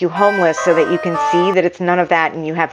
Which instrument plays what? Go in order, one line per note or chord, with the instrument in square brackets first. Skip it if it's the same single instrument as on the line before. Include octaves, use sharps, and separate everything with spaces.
[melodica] G5 B5
C5 C#5 D#5 E5
D#4 F5
D#5
D4 A4 D5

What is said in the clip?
you homeless so that you can see that it's none of that and you have